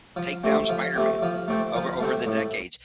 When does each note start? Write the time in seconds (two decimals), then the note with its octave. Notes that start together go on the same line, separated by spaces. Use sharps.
0.16 F3
0.44 A3 C4 G4
0.69 F3
0.96 A3 C4 G4
1.22 F3
1.48 A3 C4 G4
1.75 F3
2.00 A3 C4 G4
2.27 A2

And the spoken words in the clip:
take down Spider-Man over over the decades.